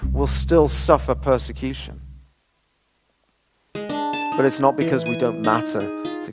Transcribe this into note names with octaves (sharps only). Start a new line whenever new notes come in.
C2 D3
G#3
D4
A5
D#4
E3
G#5
D#4
G#4
F4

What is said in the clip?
will still suffer persecution. But it's not because we don't matter to